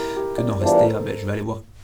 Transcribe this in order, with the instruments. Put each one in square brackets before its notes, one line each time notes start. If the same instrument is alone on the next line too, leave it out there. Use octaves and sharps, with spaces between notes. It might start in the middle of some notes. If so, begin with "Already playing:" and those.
Already playing: [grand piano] E4 G4 A#4
G4
D5
[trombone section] E2 E3 G3 D4 F4 [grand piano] C5
[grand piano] A#4
A4
A#4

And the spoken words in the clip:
que d'en rester à, ben, je vais aller voir